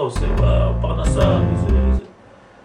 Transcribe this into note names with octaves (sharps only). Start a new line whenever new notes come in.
F1
A#1
C3 D#3
A1 F2
C2